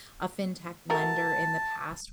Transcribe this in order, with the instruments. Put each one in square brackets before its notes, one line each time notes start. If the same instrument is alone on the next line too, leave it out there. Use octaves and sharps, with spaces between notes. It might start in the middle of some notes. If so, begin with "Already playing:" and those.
[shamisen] A3 F#4 A#4 [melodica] A5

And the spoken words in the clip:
a fintech lender in the past.